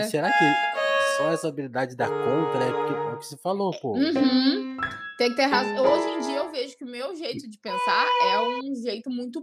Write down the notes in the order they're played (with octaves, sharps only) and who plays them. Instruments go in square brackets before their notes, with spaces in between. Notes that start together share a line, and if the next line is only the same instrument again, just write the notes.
[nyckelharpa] F5 G#5
C#5 D#5
[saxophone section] D3 G#4 [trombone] A#4
[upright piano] C4
E6 G#6
G#3 A5
E4 G#4 A#4 D5 A5 B5
[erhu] B4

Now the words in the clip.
assim, será que só essa habilidade dá conta, né? Porque é o que você falou, pô. Uhum. Tem que ter razão. Hoje em dia eu vejo que o meu jeito de pensar é um jeito muito